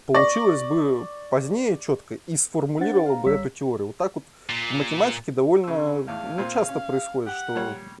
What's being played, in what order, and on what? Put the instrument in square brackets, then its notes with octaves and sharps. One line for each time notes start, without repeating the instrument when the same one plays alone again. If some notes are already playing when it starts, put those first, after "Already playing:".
[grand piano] D5 [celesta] C#6 A#6
[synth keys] D4 C5 F#5 A6
F5 A#5
G#1 G3 C#5 E6 B6
[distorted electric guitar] A#2
[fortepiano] C#3 E6
[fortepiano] G#1 E2 A2 [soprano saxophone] F5
[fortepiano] A#2 C4 F4
C#4
[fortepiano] G4 G5 [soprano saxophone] F#5
[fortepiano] A#2 G3 C#5